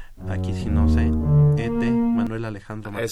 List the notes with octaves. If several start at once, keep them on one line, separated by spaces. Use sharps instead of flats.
F#2
D#2
D3
A#3